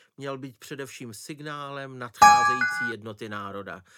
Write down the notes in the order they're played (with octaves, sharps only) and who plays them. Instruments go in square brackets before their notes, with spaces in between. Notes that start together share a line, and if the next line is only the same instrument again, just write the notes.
[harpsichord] G#5 [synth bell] D6 G#6
[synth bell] F#6